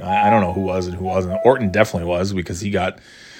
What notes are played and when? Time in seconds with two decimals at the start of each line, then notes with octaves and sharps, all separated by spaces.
0.08 G#5
1.05 F#5
1.30 E5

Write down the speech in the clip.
I, I don't know who was and who wasn't. Orton definitely was because he got